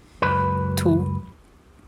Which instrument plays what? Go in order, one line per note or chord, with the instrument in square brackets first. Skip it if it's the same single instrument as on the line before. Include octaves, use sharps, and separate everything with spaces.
[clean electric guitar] C#2 F#2 B4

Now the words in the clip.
徒，